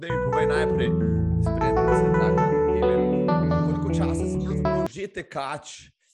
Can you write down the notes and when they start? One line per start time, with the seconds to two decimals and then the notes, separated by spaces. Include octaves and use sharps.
0.10 B1 B4
0.25 B1
0.33 A4
0.41 B1
0.55 F#3
0.71 E2
0.86 E2
1.01 A2
1.17 A1
1.32 A1
1.46 A2 E4
1.61 B1 A4
1.76 E3 F#4
1.88 B4
1.92 F#3 A4
2.08 D2
2.14 B4
2.22 F#3
2.37 D2 A4
2.52 D3
2.68 F#3
2.82 F#3 B3
2.98 D3
3.13 F#3
3.28 E2 D4
3.43 D3
3.51 D4
3.59 E2
3.74 E2
3.90 E3
4.04 E3
4.20 F#3
4.35 D2
4.50 D3
4.65 F#3 E4